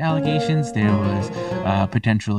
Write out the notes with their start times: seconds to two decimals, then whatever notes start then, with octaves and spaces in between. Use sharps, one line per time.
0.09 C#4
0.25 A#3
0.82 G#3
0.88 F#3
1.04 F3
1.20 D#3
1.36 F3
1.51 F#3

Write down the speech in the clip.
allegations. There was uh, potential